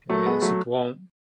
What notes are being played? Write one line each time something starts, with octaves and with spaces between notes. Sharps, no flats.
F#3 A3
G#3 B3
F#3 A3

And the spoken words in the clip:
eh, si può